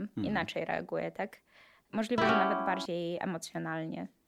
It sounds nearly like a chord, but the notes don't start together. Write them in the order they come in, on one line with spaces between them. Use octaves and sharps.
E4 G4 F#4 C#4